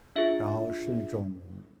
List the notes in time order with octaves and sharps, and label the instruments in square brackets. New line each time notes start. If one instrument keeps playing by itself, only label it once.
[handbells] D4 F4 G#4 E5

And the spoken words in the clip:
然后是一种